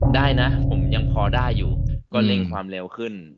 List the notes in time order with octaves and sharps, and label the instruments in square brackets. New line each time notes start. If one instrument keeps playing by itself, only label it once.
[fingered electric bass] D#1 A1 C3 C#4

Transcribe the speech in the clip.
ได้นะ ผมยังพอได้อยู่ก็เร่งอืมความเร็วขึ้น